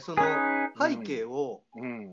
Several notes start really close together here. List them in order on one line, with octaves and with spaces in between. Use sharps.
G#4 C#4 B4 D#4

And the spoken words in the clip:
その背景をうん。